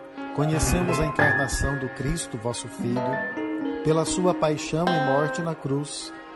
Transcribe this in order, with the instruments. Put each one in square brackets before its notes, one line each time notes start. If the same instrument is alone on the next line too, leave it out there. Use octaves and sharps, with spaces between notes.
[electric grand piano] C#4
[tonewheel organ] D#5 F5 F#5
[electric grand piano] D#2 C#4 G4 [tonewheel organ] C3
[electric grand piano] D#2 F3 D#7 [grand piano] B2
[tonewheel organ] G#4 [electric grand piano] A4 D#7 [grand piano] E5 C6
[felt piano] G#6 A6
[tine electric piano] G3 A#3 B3
B4 D#5 E5 A5
A6
D#4 A4
C#4 A#4
D#4
[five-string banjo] C4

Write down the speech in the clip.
conhecemos a encarnação do Cristo, vosso Filho, pela sua paixão e morte na cruz,